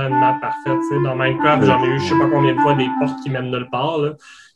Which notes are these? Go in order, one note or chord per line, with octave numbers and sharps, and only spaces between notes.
D4
E4
F4
E4
D4
C4
D4
F4
E4
E4
D4
C4
C4